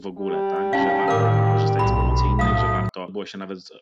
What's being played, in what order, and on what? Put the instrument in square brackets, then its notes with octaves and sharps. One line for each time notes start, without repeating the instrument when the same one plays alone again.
[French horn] G3
[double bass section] C#4 [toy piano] D#4 F5
[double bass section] A2 D#3 [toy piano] A#4 F5 D6
[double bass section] B1 [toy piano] B5
[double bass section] A2 F#3 [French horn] A3 [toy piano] F5 D#6